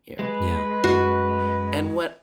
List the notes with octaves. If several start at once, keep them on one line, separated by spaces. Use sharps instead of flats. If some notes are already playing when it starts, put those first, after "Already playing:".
G#3 B4
F#2 F#4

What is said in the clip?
you. Yeah. And what